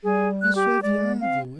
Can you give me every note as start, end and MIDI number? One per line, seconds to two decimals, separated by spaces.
0.03 0.65 55
0.03 0.29 68
0.42 0.53 90
0.55 0.80 67
0.82 1.17 56
0.82 1.13 74
1.21 1.42 60
1.21 1.40 77